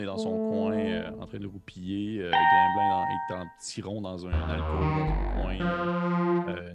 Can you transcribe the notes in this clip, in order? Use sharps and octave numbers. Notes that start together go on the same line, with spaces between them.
A3
G5 A#5
D#2
D#3
G1
F3